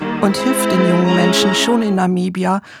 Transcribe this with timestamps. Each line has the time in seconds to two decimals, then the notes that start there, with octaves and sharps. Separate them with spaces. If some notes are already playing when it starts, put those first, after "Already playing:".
Already playing: D#3 G3 A#3
0.29 G#3 C4 E4
1.05 G#3 C#4 E4 A#5
1.42 A#5